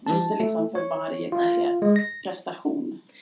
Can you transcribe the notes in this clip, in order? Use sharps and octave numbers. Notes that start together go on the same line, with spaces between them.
A5
A3
C#5
F4
G#3
A#6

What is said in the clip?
mm. Inte liksom för varje, varje prestation.